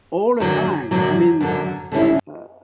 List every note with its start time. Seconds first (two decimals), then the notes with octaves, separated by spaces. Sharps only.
0.40 F#2 D3 F#3
0.91 F#2 D3 F#3
1.41 F#2 D3 F#3
1.92 D3 G3 C#4 E4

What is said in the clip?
all the time. I mean, uh,